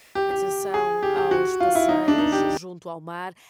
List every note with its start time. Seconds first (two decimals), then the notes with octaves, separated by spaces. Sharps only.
0.15 G4
0.31 G4
0.74 G#4
1.03 G4
1.17 G4
1.31 F#4
1.60 F4
1.75 E4
1.89 D#4
2.08 D4
2.18 D#4
2.32 G4